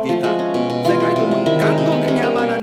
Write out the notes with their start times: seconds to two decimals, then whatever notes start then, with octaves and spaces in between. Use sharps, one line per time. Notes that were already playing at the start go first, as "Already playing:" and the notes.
Already playing: A3 C4
0.09 F3
0.24 G#3 F#4
0.39 C#4
0.54 B2
0.70 B2
0.85 E3 F4
1.00 G3
1.16 C3
1.31 C3
1.46 D#3 E4
1.61 G#3
1.67 D#4
1.78 C3
1.92 B3
2.08 G3 C#4
2.23 A#3
2.38 B2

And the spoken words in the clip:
kita. Sehingga itu mengganggu kenyamanan